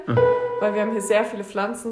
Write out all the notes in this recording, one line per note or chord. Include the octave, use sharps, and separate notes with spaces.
B4